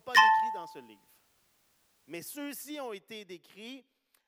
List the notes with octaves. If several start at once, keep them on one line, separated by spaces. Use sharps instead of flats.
A5 C6 A6 A#6